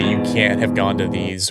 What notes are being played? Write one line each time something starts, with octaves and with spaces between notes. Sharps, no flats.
E2 G#2 B2